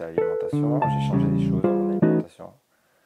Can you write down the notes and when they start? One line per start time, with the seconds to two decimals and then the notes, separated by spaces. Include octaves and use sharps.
0.18 A4 B4
0.53 D3
0.82 C#2 C#3 F5 A5
1.13 E2 A2 C#3 G3
1.64 G3 F4 G#4 C5
2.02 E3 A3 B3 C#4 D#4 F#4